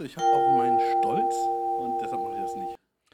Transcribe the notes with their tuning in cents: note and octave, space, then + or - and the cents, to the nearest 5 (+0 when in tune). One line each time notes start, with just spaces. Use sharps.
F4 +0 A#4 -5 G5 +0